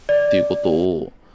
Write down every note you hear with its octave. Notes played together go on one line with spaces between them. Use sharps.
D5